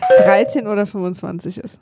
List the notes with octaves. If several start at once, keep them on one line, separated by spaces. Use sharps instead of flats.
F#5
C5
D#5
C#5